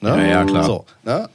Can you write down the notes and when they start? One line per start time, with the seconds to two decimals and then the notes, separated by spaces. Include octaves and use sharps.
0.10 G2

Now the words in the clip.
Ne? Ja, ja, klar. So, ne?